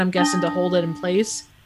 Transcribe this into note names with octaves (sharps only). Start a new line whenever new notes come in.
D4 A5 D#6 A#6 G7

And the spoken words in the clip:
I'm guessing to hold it in place.